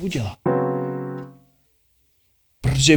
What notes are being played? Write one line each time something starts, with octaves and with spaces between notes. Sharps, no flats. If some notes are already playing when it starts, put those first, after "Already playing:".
C#3 F#3 B3 C4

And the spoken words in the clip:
udělá. Protože